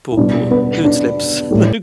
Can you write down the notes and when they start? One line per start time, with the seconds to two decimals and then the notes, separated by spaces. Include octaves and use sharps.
0.11 E4
0.17 B2 G3 D4
0.51 B3
0.85 D4
1.50 A2 G3